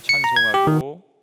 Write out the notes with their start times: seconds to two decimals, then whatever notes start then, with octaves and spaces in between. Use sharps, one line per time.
0.09 C#7
0.24 A#5
0.36 G#6
0.54 G4
0.67 D#3